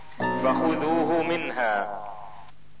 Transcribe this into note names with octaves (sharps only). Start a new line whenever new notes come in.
B1 C4 D#4 A5 A#5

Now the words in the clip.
فخذوه منها.